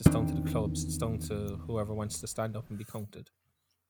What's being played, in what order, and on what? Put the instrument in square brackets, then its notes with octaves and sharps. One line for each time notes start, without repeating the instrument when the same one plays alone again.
[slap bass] E2 D#3 C4 D4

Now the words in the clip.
It's down to the clubs. It's down to whoever wants to stand up and be counted.